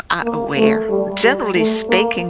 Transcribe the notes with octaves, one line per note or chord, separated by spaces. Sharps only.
A#3
A3
G3
G3
A3
A#3